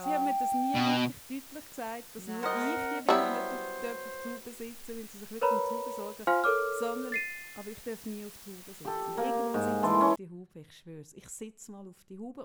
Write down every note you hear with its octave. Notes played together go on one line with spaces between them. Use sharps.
G5
B2
A#4 C5 D#5 F#5
F#3 G3 B3 C#4 E4 C5
A#4 B4 C#5 A#5 B5
F4 C5 F5 G#5 C6 F6
A4 A#4 C#5 D6 F6
A6 C7 D#7
G4 A4
A#3
G#2
E3 A4 C6 D6
C#4